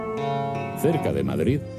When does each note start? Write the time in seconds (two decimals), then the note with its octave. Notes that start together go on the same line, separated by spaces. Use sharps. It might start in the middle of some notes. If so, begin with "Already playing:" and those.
Already playing: F#3 A3 A4
0.17 C#3
0.55 F#3
0.92 F#3